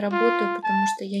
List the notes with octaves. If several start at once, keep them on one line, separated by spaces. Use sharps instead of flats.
F4
A5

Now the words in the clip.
работаю, потому что я